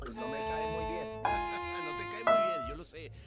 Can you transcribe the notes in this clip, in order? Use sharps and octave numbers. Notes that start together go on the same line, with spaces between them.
A3 A5
F4 G#5
E5